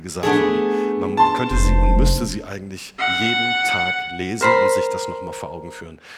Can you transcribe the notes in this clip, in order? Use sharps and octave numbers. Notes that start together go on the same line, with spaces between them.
A3 B3 D4 G#4
A5 C6
F1 C5
F#5
A#4 C5 B5